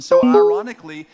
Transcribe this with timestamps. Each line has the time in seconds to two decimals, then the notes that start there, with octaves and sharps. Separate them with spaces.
0.12 C5
0.23 B3
0.34 G#4